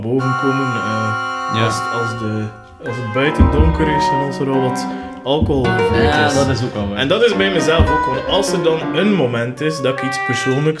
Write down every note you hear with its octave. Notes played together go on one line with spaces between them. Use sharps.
C4 F#4 F6 F#6
G#4 C5 G6
A#2 D#4 G5 B5 E6
F#3 A#5
E2 G3 C4 C#4 C5 F#5 B5 G6
F#3
A#4
C4
G2
D#4
B4
C5
C#4
F3
D3
C#5
G4